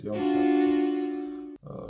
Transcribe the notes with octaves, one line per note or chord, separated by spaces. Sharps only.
D4 F4 F#4